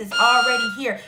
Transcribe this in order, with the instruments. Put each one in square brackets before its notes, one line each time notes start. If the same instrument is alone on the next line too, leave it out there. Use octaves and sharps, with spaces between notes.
[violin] F6